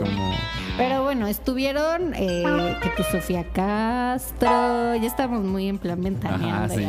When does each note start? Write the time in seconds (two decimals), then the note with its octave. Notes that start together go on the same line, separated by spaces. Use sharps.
0.05 A3
0.17 A#5
0.32 E4
0.58 F#2
2.28 G6
2.44 D4
2.59 F5
2.81 A#4
2.96 D#5
4.45 E5 F#5 G#5 A5 B5 D#6